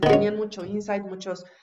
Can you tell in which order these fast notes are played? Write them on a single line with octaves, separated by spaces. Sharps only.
D#3 B3 G#3 C#4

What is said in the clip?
tenían mucho insight, muchos